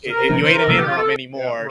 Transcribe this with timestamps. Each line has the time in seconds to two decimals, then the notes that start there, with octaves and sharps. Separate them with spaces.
0.10 A#4
0.30 C3 F3 A#3 D4 A#4
0.43 C5
0.54 A#4
0.67 C3 F3 A#3 D4 A4
0.78 G4
0.87 F4
0.97 A4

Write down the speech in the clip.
to it, it- you ain't an interim anymore.